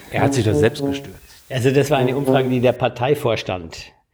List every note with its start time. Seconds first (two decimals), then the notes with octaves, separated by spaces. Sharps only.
0.20 C#3
0.50 D3
0.79 C#3
1.97 B2
2.27 C3